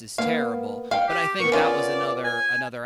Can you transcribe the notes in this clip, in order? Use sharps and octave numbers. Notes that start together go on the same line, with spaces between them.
A#3 B3 F5
F5 G5
G4
B3 A#4 C#6
C#4 F4 G#4 D5
G#5